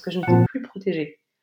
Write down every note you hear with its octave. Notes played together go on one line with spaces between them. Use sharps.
F#5
A#2 F3 C4 A5